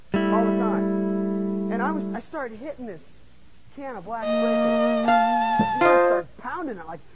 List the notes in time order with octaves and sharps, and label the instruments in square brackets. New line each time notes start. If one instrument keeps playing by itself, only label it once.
[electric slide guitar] G3 A3 E4
[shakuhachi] A#3 [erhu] D#5
[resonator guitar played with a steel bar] F5 [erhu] A5
[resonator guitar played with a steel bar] F4 D#5 [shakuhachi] C5